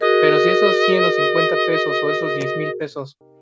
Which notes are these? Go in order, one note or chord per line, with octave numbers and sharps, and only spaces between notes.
F#4 G#4 A#4 D#5